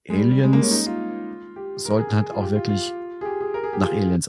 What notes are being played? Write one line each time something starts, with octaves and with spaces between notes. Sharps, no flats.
G#3
G3
G3
G#3
A#3
C#4
D#4
F4
G4
A#4
G#4
F4
G4
F4
F4
G#4
G4
G#4
A#4
G#4
G4
F4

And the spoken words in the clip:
Aliens sollten halt auch wirklich nach Aliens